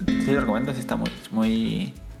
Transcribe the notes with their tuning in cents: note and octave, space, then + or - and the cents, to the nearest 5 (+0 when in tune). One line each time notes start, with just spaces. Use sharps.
A3 +0 C4 +0